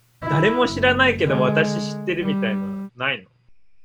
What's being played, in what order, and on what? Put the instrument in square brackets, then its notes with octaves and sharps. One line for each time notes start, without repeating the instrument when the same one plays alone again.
[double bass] E4
F#1
D3 G#3
G3